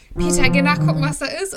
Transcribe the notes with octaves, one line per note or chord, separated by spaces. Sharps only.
F3
F3
D#3